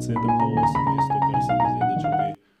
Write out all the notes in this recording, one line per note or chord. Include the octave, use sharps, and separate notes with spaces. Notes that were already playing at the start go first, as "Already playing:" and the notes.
Already playing: B1
A#2
B5
A#2 G#5
C#3 A#5
D#2 G#5
A#5
C#3 B5
C#3 A#5
A#5
C#3
G#5
C#3 A#5
B1 G#5
B1 F5
A#5
B1 G#5
A#1 F#5
D#3
F5
F#5
F5